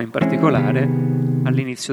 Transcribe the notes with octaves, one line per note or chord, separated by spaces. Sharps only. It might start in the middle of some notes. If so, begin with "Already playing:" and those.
E3 G#3 C4 C#4 E4 G#4
C3 D#3 B3 G4 G#4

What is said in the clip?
in particolare, all'inizio